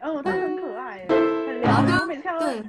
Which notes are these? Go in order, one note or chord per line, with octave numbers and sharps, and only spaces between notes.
F#4
E4 A4 C5 E5
A2 C#3 G#3